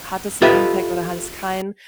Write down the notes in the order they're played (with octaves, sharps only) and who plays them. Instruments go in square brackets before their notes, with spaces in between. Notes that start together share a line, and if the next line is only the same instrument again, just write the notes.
[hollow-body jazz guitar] F4 G4 A4 B4 D#5 E5